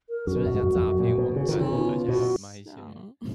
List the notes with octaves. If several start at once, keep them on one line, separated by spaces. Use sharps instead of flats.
A#4
F#2 F#4
B2
F#2
G#2
F#2
F2
F#2
A#2
B2
C#3 F#4
D#3 F4
C#3 D#4
B2
F4
B2 F#4